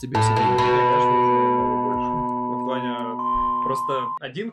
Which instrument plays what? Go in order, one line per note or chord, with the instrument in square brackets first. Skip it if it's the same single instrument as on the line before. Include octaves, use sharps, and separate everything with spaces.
[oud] A2 [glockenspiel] A5
[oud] B2
[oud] B2 [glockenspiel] B5
[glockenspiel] C6